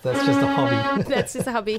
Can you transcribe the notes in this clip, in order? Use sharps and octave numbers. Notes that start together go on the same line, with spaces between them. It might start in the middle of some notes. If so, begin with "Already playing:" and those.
C#4
C#4